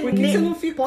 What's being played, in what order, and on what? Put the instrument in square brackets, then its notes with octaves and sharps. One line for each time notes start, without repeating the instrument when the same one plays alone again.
[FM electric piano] G3